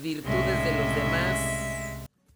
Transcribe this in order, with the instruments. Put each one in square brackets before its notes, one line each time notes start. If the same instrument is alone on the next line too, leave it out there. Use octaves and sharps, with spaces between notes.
[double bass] C2 [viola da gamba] A2 C#3 C#4 [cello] G#3 E5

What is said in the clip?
virtudes de los demás